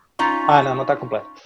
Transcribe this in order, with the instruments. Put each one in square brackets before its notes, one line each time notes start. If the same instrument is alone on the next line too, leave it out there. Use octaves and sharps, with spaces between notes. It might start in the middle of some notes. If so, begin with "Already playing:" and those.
[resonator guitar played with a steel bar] C#4 D#4 F4 [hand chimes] C#6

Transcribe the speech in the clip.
Ah, não, não está completo.